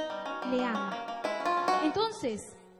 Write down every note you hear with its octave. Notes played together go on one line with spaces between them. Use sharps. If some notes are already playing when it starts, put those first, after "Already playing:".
Already playing: D#4
G3
C#4
G3
G3
C#4
A#3
A#3
G#3 E4
C#4
F4
C#4
F#4
G#3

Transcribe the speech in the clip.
le ama. Entonces,